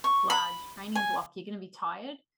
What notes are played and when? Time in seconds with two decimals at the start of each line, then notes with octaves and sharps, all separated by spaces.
0.04 C#6
0.30 B5
0.95 G#5